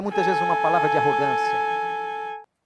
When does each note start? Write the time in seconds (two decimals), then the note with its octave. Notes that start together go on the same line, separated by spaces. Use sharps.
0.12 A4 G#5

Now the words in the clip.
muitas vezes uma palavra de arrogância,